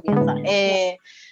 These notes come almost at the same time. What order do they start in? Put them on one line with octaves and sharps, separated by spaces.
G#3 D3 B3 A2